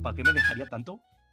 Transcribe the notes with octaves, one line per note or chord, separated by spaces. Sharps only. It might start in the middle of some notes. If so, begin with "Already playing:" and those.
Already playing: E2
F#6
A6
G#6